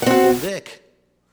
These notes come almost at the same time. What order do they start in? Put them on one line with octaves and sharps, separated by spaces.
F#5 C4 F#4